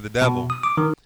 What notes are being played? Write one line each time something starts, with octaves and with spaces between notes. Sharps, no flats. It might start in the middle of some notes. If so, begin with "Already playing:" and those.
B2
D#6
D6
D#3